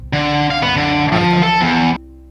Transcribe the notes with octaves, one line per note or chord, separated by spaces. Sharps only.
D3
F5
B3
D3
F3
A4
E2